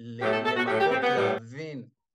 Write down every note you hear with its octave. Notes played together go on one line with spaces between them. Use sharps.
A2 F#3 A3 G4
A4
A4
F#4
A2 F#3 A3 G4
G4
C4
B3
A2 G3